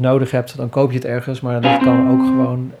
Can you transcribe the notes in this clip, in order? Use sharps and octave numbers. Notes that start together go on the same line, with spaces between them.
C#2 B2 C#4 B4 F5 G#5
C4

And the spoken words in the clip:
nodig hebt, dan koop je het ergens. Maar dat kan ook gewoon